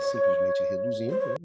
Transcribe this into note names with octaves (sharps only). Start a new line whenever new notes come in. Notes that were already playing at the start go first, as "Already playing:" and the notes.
Already playing: C#5
C5
C#5